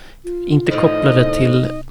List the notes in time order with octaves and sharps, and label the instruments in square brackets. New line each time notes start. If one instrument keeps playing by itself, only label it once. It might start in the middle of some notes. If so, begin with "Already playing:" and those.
[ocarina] F4
[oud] A2 D3 F3 [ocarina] D#4 [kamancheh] D#5